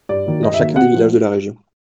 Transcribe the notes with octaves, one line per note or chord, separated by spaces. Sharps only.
G2 D5
D#3 F#3 A#3
G2 D#5
E5
D#3 F#3 A#3
C3 F#5
F3 A3